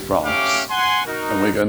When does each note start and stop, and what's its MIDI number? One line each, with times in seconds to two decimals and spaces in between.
0.25 0.62 57
0.25 0.62 61
0.25 0.62 67
0.25 0.62 76
0.25 0.62 77
0.25 0.62 86
0.70 1.01 78
0.70 1.01 80
0.70 1.01 84
1.07 1.51 63
1.07 1.51 66
1.07 1.51 70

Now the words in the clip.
France. And we're going